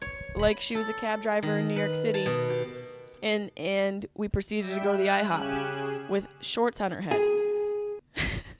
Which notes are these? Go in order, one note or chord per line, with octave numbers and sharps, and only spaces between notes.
C#5
B5
A4
D#3
B4
A5
B2
G4
G3 E5 G5
F#6
C#3 C#4 G4 G#5 F#6 E7
G#4
G#4